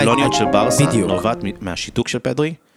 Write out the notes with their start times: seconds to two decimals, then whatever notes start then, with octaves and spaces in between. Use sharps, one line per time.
0.11 C#3 A#5 C#6
0.22 G#5 C6
0.28 G3
0.33 F5 G#5
0.44 C4 C#5 F5
0.53 D#5
0.60 G3 C#5 F5
0.69 D#5
0.78 D#4 C#5
0.95 F3
1.11 F3 D#5